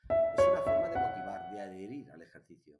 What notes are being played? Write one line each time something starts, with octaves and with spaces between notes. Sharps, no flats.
E5
C#5
E5
F#5